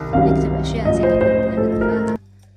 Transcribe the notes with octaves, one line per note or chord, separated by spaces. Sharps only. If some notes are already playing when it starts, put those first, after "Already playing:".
Already playing: C2 D#3
C2 C3 D#3 F#3 F5
A2 F3 D#5
C5
C5
C5
A2 F3 A4
A#4